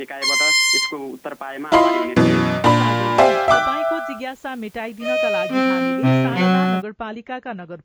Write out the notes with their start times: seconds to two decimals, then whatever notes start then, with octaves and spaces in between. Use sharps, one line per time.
0.23 C6
1.72 E4 F4 D#5 B5 C6
2.16 F#2 B2 E3
2.64 A#2 D4 B5
3.18 G4 C5 D5 E5 F5 G#5
3.48 E5 G5 D6 F#6
5.02 D#5
5.52 C4
6.02 C3
6.35 F#3